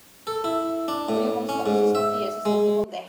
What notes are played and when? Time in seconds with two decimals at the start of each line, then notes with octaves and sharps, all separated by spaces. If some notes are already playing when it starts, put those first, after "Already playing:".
0.27 A4
0.44 E4
0.88 D4
1.09 A2
1.49 C#4
1.66 G#2
1.95 E5
2.45 G#3